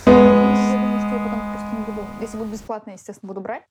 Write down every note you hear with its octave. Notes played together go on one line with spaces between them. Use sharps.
G#3 B3